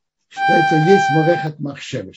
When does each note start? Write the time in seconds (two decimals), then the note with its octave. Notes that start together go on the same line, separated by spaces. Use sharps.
0.39 G5
0.86 G5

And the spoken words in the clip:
что это есть Морехат Махшевет.